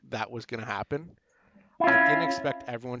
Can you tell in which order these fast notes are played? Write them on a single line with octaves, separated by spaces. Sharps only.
E4 F4 C#4